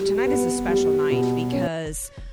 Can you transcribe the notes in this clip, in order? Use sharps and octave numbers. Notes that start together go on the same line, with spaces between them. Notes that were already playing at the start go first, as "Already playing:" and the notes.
Already playing: G3
B3
G3
B2
C#4